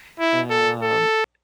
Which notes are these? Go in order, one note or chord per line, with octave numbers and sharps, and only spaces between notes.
E4
A4
A4